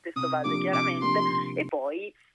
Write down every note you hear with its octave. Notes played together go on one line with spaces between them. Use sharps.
C3 D#6
F3 A#3 D4 G4 D6
C3 D6
F3 A#3 D4 G4 C6
C3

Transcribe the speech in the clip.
testo base chiaramente, e poi